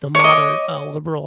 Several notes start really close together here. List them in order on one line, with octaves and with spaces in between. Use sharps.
C#5 D6 D#5